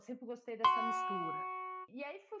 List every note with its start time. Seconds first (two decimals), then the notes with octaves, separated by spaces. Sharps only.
0.64 F#4 C6